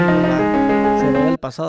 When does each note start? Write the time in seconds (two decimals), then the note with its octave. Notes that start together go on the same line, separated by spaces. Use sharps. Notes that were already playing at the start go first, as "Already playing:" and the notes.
Already playing: F3
0.08 D#4
0.24 D#4
0.39 G#3
0.54 C#4
0.69 G#3
0.84 G#4
0.99 C4
1.15 C4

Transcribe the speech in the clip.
y pues va, se va a ir al pasado.